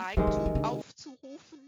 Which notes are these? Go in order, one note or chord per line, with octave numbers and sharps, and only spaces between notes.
C3 D#3 F#3 G#3
E3
F3
E3
D3